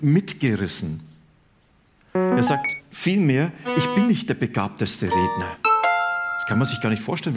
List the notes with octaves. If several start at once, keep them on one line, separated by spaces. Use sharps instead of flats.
F#3
B3
G#5
C#7
B3
A#4 D5
A4 C5 E6
F5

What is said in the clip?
mitgerissen. Er sagt vielmehr, ich bin nicht der begabteste Redner kann man sich gar nicht vorstellen,